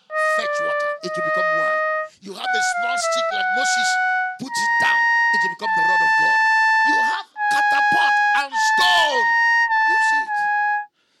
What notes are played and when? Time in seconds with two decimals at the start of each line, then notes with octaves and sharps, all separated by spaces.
0.13 D#5
0.42 D5
1.00 D#5
2.45 F#5
2.73 F5
3.03 E5
3.32 F#5
4.48 A#5
5.65 A5
7.39 G#5
8.55 A5
9.13 A#5
9.70 A5
10.29 G#5